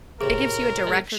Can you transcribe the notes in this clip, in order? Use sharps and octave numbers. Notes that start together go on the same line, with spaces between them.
A2 C3 A3 G#4 A#4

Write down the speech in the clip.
It gives you a And direction.